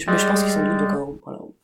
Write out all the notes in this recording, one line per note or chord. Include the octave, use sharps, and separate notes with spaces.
G3 G#3